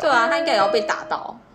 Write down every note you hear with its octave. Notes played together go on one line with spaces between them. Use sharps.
E4
D#5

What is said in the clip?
对啊，他应该也要被打到。